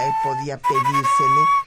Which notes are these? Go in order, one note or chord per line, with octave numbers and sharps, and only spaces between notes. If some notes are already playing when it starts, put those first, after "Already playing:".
Already playing: A5
B5
C#6
B5
C#6
C#6